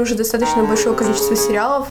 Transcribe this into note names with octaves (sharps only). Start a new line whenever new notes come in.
D#3
D3
C#3
C3
C3
C#3
C#3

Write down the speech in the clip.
уже достаточно большое количество сериалов,